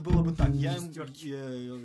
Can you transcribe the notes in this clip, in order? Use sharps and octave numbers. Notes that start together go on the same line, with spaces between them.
D#3 E3
C#3 D4